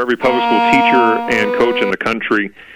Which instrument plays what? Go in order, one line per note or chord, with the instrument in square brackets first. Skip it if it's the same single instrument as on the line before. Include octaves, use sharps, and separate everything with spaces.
[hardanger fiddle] A#3
B3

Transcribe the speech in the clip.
every public school teacher and coach in the country.